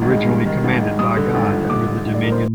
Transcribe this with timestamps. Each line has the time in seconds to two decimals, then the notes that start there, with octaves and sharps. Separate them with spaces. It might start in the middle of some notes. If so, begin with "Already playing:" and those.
Already playing: G#1 G2 D#3
0.10 G#3
0.28 G2
0.46 D#3
0.64 G#1
0.81 G#3
0.99 G2 D#6
1.17 D3
1.34 G#1
1.52 F3
1.70 G2 D6
1.88 D3
2.05 G#1 D#5
2.14 D5
2.23 F3 A#4
2.32 C5